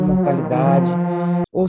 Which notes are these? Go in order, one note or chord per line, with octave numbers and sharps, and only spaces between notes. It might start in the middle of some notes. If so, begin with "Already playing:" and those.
Already playing: F#3
F3
D#3
D#3
F3